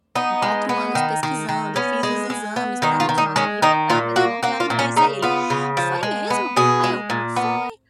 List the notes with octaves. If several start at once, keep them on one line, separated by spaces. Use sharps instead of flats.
B3 D#4
G#3
B3
D#3
D#3
D#3
B3 C#4
G#3
G#3
B3
D#3 D#4
F4
D#3
D#4
G#3 C#4
D#3 D#4
A#2 F4
A#3 F#4
A#3 F#4
F4
A#2
C#4
C#3 D#4
B3 F4
C#3
F3
G#3
B3
B2 G#4
G#3
A#2
B3